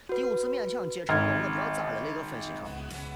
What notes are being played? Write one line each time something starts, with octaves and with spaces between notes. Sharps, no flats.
F#4 B4
G#1 F6 G#6